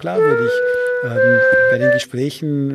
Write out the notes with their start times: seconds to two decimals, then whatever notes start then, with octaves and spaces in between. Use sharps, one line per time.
0.15 A4
0.31 A#4
0.48 B4
1.15 C5
1.80 D5